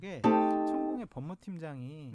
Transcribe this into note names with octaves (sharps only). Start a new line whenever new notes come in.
A3 C4 D#4 G4 A5